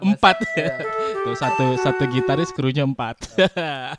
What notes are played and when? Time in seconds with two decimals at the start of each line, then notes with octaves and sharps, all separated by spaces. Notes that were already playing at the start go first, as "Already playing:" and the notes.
0.24 E5
0.83 A4
1.14 G4
1.42 A5
1.75 F#4
2.17 F#4